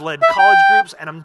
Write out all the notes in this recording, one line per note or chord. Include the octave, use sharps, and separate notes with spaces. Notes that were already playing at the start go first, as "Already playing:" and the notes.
E5
B5
G5